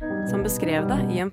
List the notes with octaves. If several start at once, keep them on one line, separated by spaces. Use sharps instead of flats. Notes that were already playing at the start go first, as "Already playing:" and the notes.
Already playing: B3 D#4 G#6
G3
B2
B3
D#4
G3
B2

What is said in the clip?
som beskrev det i en